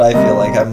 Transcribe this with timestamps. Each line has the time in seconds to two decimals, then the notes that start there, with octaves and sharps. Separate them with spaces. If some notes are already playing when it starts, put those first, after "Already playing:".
0.13 C3 G3 A#3 D#5